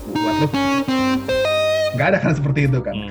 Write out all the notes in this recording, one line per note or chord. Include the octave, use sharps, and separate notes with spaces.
D#4
C#4
C4
C5
D#5